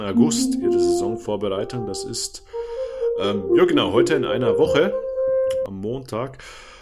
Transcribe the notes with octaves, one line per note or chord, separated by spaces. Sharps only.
A#3
C4
F4
G4
A#4
C5
A#4
A#4
G4
F4
D4
F4
G4
C5
A#4
C5
C5
C5